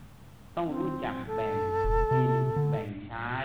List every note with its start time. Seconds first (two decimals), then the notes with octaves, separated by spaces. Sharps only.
0.65 C4
1.27 A4
1.84 E1
2.11 C3
2.56 D3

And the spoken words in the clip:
ต้องรู้จักแบ่งกินแบ่งใช้